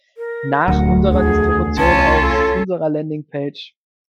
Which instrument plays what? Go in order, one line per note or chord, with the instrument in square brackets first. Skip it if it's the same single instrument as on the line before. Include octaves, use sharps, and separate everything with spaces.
[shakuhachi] A#4
[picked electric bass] D1 F#3 [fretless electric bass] D2 [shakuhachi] F#5
[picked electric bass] E2 D3 [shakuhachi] G#4
[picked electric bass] C2 [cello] C#4 F4 [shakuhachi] A5
[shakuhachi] A4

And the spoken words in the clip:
Nach unserer Distribution auf unserer Landingpage